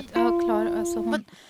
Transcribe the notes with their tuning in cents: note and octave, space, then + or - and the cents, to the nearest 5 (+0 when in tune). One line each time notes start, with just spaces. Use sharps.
F4 -30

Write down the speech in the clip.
Att, ja, klar, alltså hon,